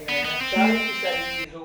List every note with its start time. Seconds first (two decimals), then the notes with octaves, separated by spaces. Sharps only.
0.09 B3
0.25 B3
0.41 C4
0.57 A3